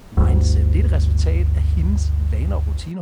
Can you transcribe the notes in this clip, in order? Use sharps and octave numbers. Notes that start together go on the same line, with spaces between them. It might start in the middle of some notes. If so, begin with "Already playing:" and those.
G1 D2